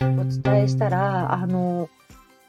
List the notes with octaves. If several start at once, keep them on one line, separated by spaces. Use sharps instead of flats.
C3
C3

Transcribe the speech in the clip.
お伝えしたらあの